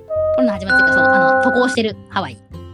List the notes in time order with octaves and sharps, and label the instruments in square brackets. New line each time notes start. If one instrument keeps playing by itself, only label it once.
[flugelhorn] D#5
[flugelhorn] C4 [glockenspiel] F#6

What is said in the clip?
コロナ始まってからそうあの渡航してるハワイ